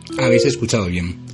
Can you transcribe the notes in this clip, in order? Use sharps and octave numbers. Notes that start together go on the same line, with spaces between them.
E4
C5
A#4
F4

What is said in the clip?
Habéis escuchado bien